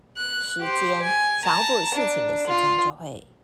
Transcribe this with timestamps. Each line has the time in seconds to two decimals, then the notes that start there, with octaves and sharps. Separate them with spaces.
0.17 F#6
0.61 G4 C5
1.02 G#5
1.44 A5 A#5
1.95 D4
2.47 F4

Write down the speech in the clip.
时间、想要做的事情的时间就会